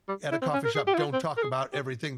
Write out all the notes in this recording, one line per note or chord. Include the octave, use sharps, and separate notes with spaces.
G3
E4
C4
C#4
A#4
G#4
G4
E4
F4
C4
A#4
G#4
G4